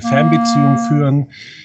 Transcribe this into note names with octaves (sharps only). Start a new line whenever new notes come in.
A#3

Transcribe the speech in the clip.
Fernbeziehung führen.